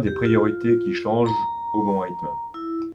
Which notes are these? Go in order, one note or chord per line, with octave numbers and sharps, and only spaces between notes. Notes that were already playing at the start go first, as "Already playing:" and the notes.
G4
F4
A#5
E4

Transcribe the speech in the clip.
des priorités qui changent au bon rythme.